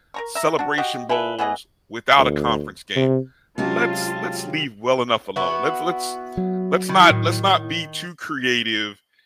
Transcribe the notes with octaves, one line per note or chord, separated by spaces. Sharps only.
A#4 A#5 C#6
E5 A#5
D4 F#4
F#4 G4 D#5
E4 G#4 A4 B4
E3 B3 G#4 D#5
D2
C3
C3 F#3 G#3 C4 C#4 F4 G4 A5
B3 E4 F#4
F#3
D#3 E4
A2